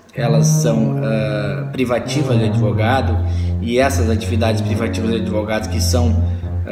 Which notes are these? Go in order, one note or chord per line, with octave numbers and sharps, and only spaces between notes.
C#3
D#3
D#3
C#3
C3
C3
A#2
G#2
A#2
G#2
F2
F2
F#2
G#2
G#2
F#2
F2
F2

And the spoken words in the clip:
elas são privativas de advogado e essas atividades privativas de advogados que são